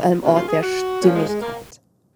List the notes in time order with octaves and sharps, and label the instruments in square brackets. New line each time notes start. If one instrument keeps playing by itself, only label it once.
[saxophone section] D#2 C#3 F#3 F#4
F4
G#4
F#4
A#2 F3 C#4
G#3
G#3
A#3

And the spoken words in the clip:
einem Ort der Stimmigkeit.